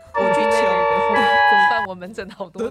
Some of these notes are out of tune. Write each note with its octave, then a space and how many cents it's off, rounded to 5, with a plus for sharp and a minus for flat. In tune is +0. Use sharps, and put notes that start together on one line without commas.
A#4 -5 D5 -45 A5 +0
G#5 +0 B5 +0